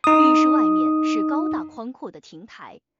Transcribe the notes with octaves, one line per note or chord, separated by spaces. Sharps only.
D#4 D#6